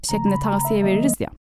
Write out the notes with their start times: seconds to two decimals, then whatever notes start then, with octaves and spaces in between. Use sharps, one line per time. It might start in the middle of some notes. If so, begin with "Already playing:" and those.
0.09 C#3 F3 A3 A#5
0.28 B5
0.47 A#5
0.65 E5
0.83 D#3 F#3 A#3 D#5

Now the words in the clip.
şeklinde tavsiye veririz ya.